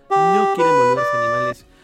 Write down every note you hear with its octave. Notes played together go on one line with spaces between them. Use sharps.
G4
B4
D5